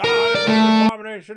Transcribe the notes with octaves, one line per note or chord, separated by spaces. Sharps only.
A#4
D5
A3